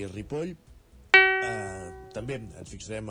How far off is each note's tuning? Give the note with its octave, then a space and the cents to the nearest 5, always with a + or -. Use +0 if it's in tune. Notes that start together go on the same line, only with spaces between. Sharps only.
F#4 +45